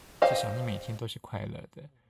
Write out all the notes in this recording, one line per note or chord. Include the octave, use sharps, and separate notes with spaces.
G4 C5 D#5 F5